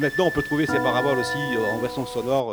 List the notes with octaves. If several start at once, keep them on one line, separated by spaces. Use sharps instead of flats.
A6
B1 B4 F#5 B5 F6